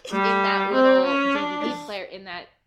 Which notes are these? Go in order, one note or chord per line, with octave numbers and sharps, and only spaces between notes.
G3
C4
C#4
D4